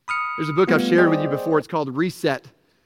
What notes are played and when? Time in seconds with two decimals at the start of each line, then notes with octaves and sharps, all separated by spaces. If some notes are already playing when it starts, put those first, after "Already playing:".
0.08 B5 D#6 F6 C#7
0.67 G3 A3 B3 F4
0.98 G#4 C5 D5 D#5 G5